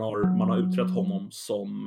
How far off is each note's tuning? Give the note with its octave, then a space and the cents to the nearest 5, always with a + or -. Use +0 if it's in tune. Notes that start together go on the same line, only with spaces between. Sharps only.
F#3 -15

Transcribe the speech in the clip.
har, man har utrett honom som